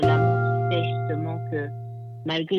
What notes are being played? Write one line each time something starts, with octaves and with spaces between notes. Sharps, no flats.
A#2 G4 F5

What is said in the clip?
l'amour qui fait justement que malgré